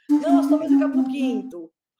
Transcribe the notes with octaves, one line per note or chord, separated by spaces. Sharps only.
D4
C#4
D4
C#4
C4
C4